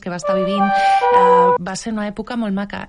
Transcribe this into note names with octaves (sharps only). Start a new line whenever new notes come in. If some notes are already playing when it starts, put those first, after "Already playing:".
D5
G5
B4